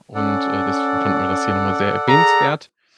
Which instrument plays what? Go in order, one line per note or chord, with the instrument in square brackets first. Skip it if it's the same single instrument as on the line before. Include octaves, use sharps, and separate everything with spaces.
[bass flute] C#4 [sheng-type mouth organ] A4 D5 F#5
[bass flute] G#4 [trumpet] A#5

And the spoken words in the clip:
Und äh, deswegen fanden wir das hier nochmal sehr erwähnenswert.